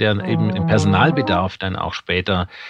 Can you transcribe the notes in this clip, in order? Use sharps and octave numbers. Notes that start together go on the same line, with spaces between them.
F#3
E3
F#3
E3
D#3
D#3
E3
C4
D#4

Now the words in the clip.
der eben im Personalbedarf dann auch später